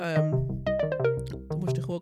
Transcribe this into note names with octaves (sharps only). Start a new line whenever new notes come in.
D#3 D#5
C3
C2
C2 D#5
D#3 D5
C5
C3 A#4
C2
C2
D#3
C3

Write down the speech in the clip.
Ähm, du musst dich auch